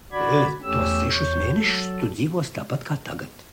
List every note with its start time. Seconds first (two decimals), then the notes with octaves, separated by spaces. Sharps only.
0.12 D3 F#4 D5 B5 G#6
0.64 E2 A3 C#4 G4 E6
1.09 E2 C#5 G6
1.54 F#3 A4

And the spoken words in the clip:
E, Tos sešus mēnešus tu dzīvos tāpat kā tagad.